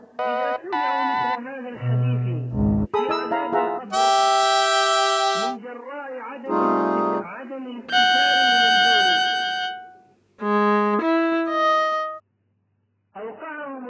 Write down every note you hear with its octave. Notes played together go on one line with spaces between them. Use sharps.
B4 D#5 F#5
F#5 A5 B5
B2
G#1 C#2
G#4 A4 B5 D#6
E4 D#5 E6
E4 F5 A#5 B5
F4 G#4 E5 F#5 A#5
G4 E5 G5
C3 G3 A3 D#4 F4 G#4
F#5 G6
G#3
E4
D#5